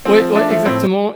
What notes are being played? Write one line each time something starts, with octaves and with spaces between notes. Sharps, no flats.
F3 C4
F3
F3 A3 D4
F3 A3
A2 C4